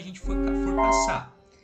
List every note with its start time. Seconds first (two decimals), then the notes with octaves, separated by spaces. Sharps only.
0.24 F1 C#4 G4
0.78 E5 G#5 A#5 C6